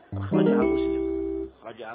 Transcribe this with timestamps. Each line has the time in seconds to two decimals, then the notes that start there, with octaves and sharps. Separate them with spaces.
0.12 G2
0.31 E3 G3 D#4 F#4 G4
0.46 G#3 B3 D4 G#4 A#4
0.61 C2 E4 G4 C#7